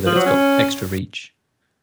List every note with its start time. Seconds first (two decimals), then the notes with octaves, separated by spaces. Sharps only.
0.06 F3
0.16 F#3
0.26 C#4